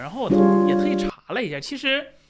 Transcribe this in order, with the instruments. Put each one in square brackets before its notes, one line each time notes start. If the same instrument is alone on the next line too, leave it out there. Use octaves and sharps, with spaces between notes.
[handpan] G3 D4 F4 G#4 C#5